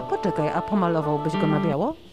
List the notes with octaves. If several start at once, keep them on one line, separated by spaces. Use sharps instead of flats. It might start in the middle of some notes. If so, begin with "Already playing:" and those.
Already playing: D4 E5
A3
A4
D4
E5
A3
A4
D4
E5
G3 A3
G4